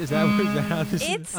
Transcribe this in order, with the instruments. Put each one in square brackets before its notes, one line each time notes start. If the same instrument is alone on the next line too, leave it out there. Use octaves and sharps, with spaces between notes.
[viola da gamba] G#3